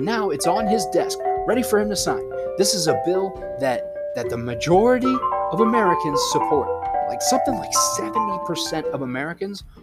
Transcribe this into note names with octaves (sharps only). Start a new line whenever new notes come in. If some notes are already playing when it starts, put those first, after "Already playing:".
Already playing: G4
G4
C5 F#5
E5
G4 F#5
G4
E5
G4 F#5
C5
C5
G4
C5
C5
B4 E5 G5
F#4
D5
D5
D5
F#4
D5
D5
F#4 E6
D6
C6
D5 G5 B5
F#4 C6
D6
A5 C6
F#4 A5 C6
B4 C6
B5
A5
E4 G5 B5
B4
G5
D5 F#5
D5
F#5
E5 G5
E4
D5 C6 E6
E4
A5 C6
D5
E4
B4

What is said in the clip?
now it's on his desk, ready for him to sign. This is a bill that that the majority of Americans support. Like something like 70% of Americans